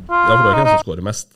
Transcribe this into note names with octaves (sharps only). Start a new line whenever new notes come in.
F4
D#4
D#4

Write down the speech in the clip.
ja, for du er ikke den som scorer mest.